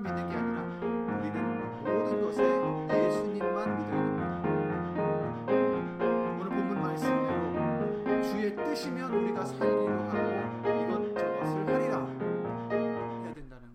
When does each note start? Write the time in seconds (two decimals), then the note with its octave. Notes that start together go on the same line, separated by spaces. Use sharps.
0.05 F2
0.30 F3 A#3
0.56 F3
0.82 A#3 G#4
1.08 G#2
1.33 F3 A#3 F4
1.59 A#2
1.85 G#3 D#4 C5
2.11 G#3
2.37 C4 G#4 C5
2.63 D#3
2.89 G#3 D#4 C5 D#5
3.14 G#3
3.40 F4 G#4 C5
3.66 G#2
3.92 D#3 G#3 C4
4.18 F2
4.44 D#3 G#3 F4
4.70 F2
4.95 D#3 G#3 D#4
5.21 A#2
5.48 G#3 C4 G#4 C5
5.73 F3
5.99 A#3 F4 G#4 C5
6.24 F3
6.51 C4 F4
6.76 D#3
7.02 C4 D#4 C5 D#5
7.28 F2
7.54 D#3 A#3 D#4
7.80 G#3
8.06 C4 G#4 D#5
8.31 G#3
8.57 F4 A#4 D#5
8.83 F3
9.09 A#3 G#4
9.35 C3
9.61 G#3 D#4 G#4 C5
9.87 G#2
10.12 G#3 F4 A#4 D#5
10.38 A#2
10.63 A#3 G#4 D#5
10.90 G#3
11.16 F4 C5 D#5
11.41 D#3
11.67 C4 F4 G#4 C5
11.93 C3
12.20 F3 G#3
12.45 A#2
12.70 A#3 G#4 D#5
12.96 A#2